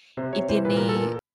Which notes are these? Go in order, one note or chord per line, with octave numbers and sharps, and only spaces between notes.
C3 C5
C3 C#5
E3 C5
A#2 B4
A#2 A#4
A4
A#2 A#4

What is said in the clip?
y tiene